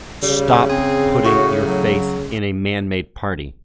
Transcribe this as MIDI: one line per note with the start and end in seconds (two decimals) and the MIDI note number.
0.23 2.28 49
0.23 0.68 55
0.69 1.22 60
0.69 1.10 68
1.25 1.97 45
1.25 1.48 66
1.60 2.19 54